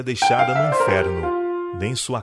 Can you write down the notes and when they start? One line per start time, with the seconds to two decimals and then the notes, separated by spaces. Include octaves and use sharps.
0.22 G5
0.39 F5
0.55 E5
0.64 D5
0.72 C5
0.80 A#4
0.88 G4
1.23 F4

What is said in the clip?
deixada no inferno, nem sua